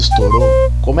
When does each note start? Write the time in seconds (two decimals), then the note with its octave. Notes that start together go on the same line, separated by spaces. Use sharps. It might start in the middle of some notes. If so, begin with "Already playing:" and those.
0.11 G5
0.21 B4
0.30 C6
0.40 C5